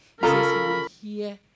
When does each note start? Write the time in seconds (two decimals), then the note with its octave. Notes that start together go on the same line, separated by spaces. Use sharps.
0.23 C#3 F4 A4 A#4 A#5 B5